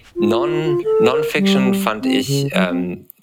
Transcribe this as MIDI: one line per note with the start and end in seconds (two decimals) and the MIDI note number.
0.16 0.60 65
0.64 0.83 65
0.84 1.10 69
1.12 1.28 70
1.37 1.85 55
2.02 2.20 60
2.27 2.47 49
2.54 2.64 54
2.70 2.82 60